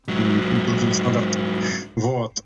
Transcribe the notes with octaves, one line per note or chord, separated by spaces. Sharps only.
G#2 F#3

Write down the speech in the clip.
другими стандартами. Вот.